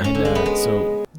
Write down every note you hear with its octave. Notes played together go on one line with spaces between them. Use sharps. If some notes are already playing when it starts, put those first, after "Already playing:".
C#4
D3
G#3
B3
G#3